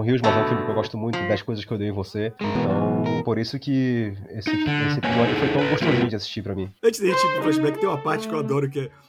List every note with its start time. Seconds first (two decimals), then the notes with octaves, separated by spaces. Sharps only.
0.24 B2 D3 A3
1.13 F3
2.41 G#3 A#4
2.55 B2 E3 B3
2.70 B1
3.06 A#4
4.47 D#4
4.67 D3
5.04 A#3 B4 C#5 G#5
5.27 D#4 G#4 A4
5.58 A4 B4
5.82 G3 A#3 F4 F#4 A#4 B4
7.11 C5
7.42 D#4
7.76 A4
8.11 A3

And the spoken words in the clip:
Hughes, mas é um filme que eu gosto muito, 10 Coisas que Eu Dei em Você, então por isso que esse, esse episódio foi tão gostosinho de assistir para mim. Antes de gente ir pro flashback, tem uma parte que eu adoro, que é